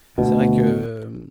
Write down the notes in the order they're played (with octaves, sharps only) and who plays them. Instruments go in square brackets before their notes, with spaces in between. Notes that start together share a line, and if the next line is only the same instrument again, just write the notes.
[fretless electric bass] D2 B2